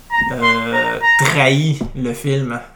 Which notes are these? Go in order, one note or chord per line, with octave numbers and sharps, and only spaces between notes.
A#5
C6
A#5
A#5